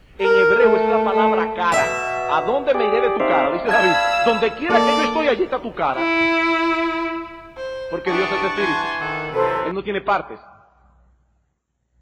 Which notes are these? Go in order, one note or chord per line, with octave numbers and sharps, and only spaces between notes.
A#4
A3
A3
B2 E5
G4 G#4 D5
C4 D#4 C5 D5 E5 F5
D5 F5 A5 B5 E6 G#6
A#3 A4 D5
E4
C5
E3 D4 G4 G#4 F#5 A5 C#6
E3 G#5 C6 G6
D#3 A4 F#5
C3 E3 F#3 A4 B4 C5